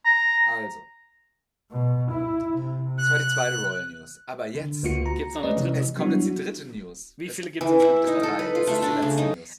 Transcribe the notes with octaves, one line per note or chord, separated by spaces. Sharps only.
A#5
B2
E4
C3
F#6
D3
C#2 A#3 F4 F#4 C#7
A#5
G#3 A3 C#4 B4 D5 D#5
C3 E3
F#3 G3 B3 D4 E4 F#4
E3
E4
D#4
A4
B4
F4
A3
D4
C#3
D#4